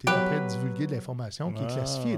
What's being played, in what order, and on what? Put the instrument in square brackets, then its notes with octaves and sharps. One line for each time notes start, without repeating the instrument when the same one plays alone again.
[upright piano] F#3 B3 F#4 C#5 [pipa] G4 B4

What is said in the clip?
es après divulguer de l'information qui est classifiée.